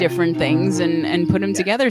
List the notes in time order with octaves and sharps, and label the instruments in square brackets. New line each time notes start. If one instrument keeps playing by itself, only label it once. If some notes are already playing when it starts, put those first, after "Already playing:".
Already playing: [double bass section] C3
[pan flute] F4
[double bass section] C3 [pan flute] D#4
[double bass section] A#2
G#2